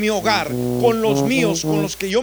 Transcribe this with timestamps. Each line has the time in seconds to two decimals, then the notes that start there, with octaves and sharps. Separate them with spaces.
0.20 A2
0.48 B2
1.05 C#3
1.34 E3
1.63 D#3